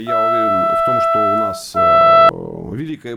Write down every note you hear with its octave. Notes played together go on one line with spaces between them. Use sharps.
E5
E5